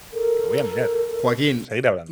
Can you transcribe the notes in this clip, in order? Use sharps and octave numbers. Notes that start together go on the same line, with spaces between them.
A4 A#4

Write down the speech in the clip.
Lo voy a mirar. Joaquín, Seguir hablando.